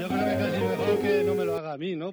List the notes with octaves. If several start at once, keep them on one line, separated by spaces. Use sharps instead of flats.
C4 F#5
D#5
C#5
G#2
C5
G#2
A#4
G#2 A#4
G#4
F#4
C4 G#4
G#2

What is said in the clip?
yo creo que casi mejor que no me lo haga a mí, ¿no?